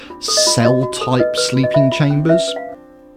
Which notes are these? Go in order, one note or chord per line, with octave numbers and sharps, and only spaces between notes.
F4
A4
D#5
F4
F#4 D#5
F#4
A4
B4 D#5
B4
F#4
D#5
F4 E5
F4
C#4
B4 E5
B4
F5